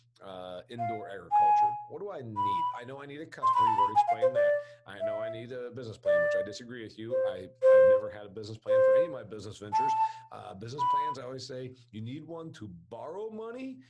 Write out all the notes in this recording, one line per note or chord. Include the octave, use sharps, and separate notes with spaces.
F5
G#5
B5
C6
B5
A5
B5
G#5
F5
C5
D5
E5
D5
C5
C5
C5
A5
B5